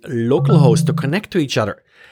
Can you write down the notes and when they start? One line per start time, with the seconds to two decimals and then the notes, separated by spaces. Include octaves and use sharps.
0.38 C#3
0.50 E3